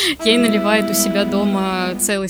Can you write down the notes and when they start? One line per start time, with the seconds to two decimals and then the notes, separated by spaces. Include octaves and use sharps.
0.20 G3 G#3 B3 E4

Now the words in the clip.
ей наливает у себя дома целый